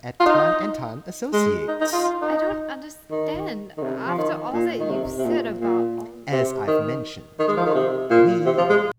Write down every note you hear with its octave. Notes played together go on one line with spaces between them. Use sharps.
F4
D#4
G#3
D#4
D#4
F4
F4
D#4
D#3
D#3
C3
F3
D#3
A#2
D#3
C3
C3
A#2
A#2
C3
D#3
D#3
G#3
F3
D#3
C3
A#2
C3
F3
G#3